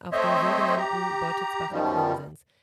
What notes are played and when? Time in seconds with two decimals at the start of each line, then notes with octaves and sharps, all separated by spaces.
0.12 A3 C4 C5 C#5 D#5 E5
0.77 G4 A#5
1.70 F#2 B2 D#3 F3 G3